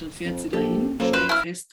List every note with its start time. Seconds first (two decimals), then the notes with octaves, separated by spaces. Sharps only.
0.25 F2
0.53 A#1 G4 A4
1.00 F#2 A#3 A4 C5
1.13 B4 C5 F5
1.29 E4 F6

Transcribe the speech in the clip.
dann fährt sie dahin, stellt fest,